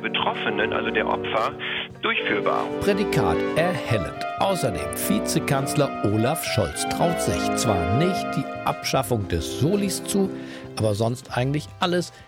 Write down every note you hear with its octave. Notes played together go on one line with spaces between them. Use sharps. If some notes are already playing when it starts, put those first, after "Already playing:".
Already playing: D3 F#3 A#3
G#4 A#4
D3 G3 B3 D4 A4 B4
A4 B4
A4 B4
B4 C#5
C5 D5
D5 E5
D#5 F5
D3 F#3 B3 D4 D#5 F5
D5 E5
D#5 F5
D#5 F5
E5 F#5
D#3 G#3 C4 F5 G5
E5 F#5
D#5 F5
D#5 F5
E3 G3 C4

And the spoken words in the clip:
Betroffenen, also der Opfer, durchführbar. Prädikat erhellend. Außerdem Vizekanzler Olaf Scholz traut sich zwar nicht die Abschaffung des Solis zu, aber sonst eigentlich alles